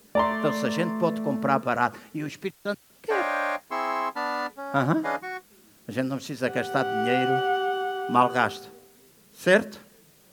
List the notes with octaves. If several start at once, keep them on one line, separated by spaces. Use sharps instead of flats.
A3 D5 A#5 C6
D4 C5 C#5 D#5 F5 G5
C4 E4 G#4 C6 C#6 E6
B3 D4 A5 B5 F6
C#4
C#4 D4 G#4 B4 D#5 F5
F#4 C#6
G4 F#5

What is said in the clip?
Então, se a gente pode comprar barato e o Espírito Santo quer. Uhum. A gente não precisa gastar dinheiro mal gasto. Certo?